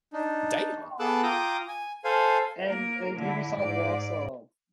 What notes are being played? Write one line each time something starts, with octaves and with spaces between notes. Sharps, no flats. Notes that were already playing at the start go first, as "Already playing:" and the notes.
D4 D#4
B3 G#4 A4 D6 E6 F#6
F4 G5 A#5 D6 D#6
G#5
A4 C5 F5 G#5
A#3 A#4
D3 E4
G#2 D5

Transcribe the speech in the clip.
Damn. Um, and, and Ubisoft lost uh,